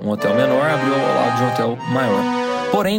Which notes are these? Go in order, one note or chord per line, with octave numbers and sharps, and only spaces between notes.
C3 A3 B3 D5
D#5 G5 G#5
B3 A#5
D#2 C#5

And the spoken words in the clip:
Um hotel menor abriu ao lado de um hotel maior. Porém,